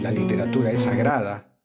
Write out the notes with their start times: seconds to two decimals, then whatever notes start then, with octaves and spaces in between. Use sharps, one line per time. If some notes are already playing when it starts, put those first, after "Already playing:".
Already playing: A#2
0.17 F#3
0.45 A#3
0.75 A#2 B3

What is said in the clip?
la literatura es sagrada,